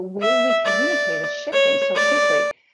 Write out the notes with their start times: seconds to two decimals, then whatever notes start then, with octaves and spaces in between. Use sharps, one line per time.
0.22 E5
0.66 D5
1.53 C#5
1.96 D5